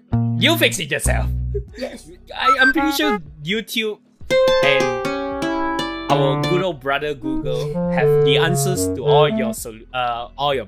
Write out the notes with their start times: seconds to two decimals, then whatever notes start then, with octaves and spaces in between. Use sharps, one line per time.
0.13 A#2
1.05 B1
2.45 E6
2.58 G6
2.76 C#4
3.01 G#4
4.30 C5
4.48 A5
4.63 G#4
4.80 G4
5.05 C#4
5.42 E4
5.79 D5
6.10 D3
6.43 D5
7.22 D#4
7.43 D3
7.73 F3
8.00 D3
8.45 C#3
8.75 F#2
9.04 D3
9.30 A3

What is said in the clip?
You fix it yourself. Yes. I, I'm pretty sure YouTube and our good old brother Google have the answers to all your sol- uh all your